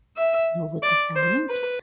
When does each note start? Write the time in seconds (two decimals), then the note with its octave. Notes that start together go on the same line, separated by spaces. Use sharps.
0.17 E5
0.83 D5
1.16 C5
1.49 B4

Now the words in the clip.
Novo Testamento,